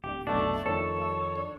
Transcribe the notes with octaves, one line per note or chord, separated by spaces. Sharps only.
D1 G4
F1 B1 B2 A3 D4
F2 D#3 A4 C#5